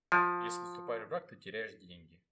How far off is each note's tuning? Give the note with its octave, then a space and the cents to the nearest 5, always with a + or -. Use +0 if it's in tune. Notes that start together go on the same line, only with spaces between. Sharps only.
F3 +15